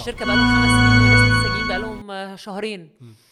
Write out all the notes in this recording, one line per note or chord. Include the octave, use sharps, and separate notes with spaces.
A1 B3 C#6 F#6 C#7